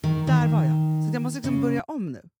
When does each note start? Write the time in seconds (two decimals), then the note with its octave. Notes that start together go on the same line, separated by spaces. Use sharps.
0.04 D#3
0.27 D#3
1.44 C#3